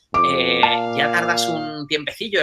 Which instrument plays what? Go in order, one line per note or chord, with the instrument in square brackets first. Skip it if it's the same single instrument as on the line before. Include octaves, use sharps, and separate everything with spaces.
[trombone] F2 [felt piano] D6
[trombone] A#2 [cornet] F5 [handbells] A5